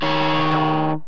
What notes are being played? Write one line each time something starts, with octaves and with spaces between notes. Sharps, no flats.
D#3 C#5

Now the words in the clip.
my dog,